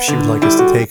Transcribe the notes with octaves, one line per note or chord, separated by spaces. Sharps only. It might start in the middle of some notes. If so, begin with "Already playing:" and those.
Already playing: B3
D3
G3 E4
F#4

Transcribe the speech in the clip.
she would like us to take